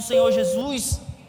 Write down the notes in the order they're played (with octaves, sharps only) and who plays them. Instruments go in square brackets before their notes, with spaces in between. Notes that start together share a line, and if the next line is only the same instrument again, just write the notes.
[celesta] C5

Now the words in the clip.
Senhor Jesus.